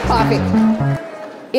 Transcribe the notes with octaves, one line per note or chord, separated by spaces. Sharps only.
B1
C#3
F#2
A3
C#3